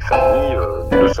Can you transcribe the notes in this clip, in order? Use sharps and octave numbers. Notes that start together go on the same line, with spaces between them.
C5 E5 G#5
C#4 B4 D5